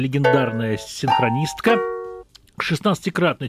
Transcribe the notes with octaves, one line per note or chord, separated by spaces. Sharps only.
A4 B4 C#5 E5
G5 A5 A#5
F#4 A#4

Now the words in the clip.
легендарная синхронистка, 16-кратная